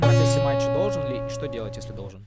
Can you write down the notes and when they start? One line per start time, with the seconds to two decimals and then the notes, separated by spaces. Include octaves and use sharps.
0.02 A#2 C#4